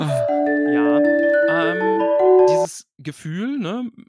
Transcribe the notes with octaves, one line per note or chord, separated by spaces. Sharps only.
D5 E5
D4 F#5
A4 A6
D4
D5
E4 A6
D5 A6
F#6
E4
A6
A4 A6
E4 A5
D5 B5
F#4 F#5
D5 A5